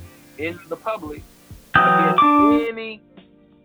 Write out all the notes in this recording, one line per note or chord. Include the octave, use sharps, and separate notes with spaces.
E3 F#3 G5 D#6 G6
D4 D6